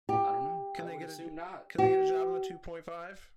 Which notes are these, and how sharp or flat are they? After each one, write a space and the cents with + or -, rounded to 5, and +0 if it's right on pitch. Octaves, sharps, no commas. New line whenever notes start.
G4 +15
G4 -45